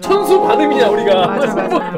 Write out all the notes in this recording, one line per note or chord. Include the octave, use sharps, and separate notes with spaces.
C3 F3 G#3 G#4
G4
G#4
G#2 E3 A#3
C#3 E3 A#3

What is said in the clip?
천수 관음이냐 우리가 맞아, 손목이.